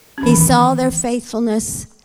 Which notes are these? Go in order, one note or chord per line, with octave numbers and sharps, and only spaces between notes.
C#4
E3
D#3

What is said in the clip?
He saw their faithfulness